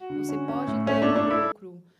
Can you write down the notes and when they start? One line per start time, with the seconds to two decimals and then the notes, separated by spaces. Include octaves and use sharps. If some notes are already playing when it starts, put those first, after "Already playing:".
Already playing: F#4
0.10 D3
0.29 C#4
0.48 C#4
0.67 A2
0.86 A3 C#4
1.02 D4 A4
1.16 D4
1.26 E4 A4